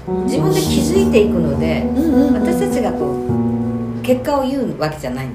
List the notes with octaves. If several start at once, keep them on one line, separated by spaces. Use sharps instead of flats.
F#3
D#3
D#2
D#2
D#2
D#2
B3
B3
B3
B3
F#4
A#2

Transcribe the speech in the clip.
自分で気づいていくので私たちがこう結果を言うわけじゃないん。